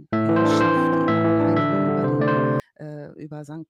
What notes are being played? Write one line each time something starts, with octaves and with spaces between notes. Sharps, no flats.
A2 E5
E3
C5
D4
A4
E3 C5
C4
E3
A2 E5
E3
D4
D3 E5
G3
D3
C3 C5
A3 D5
C5
C3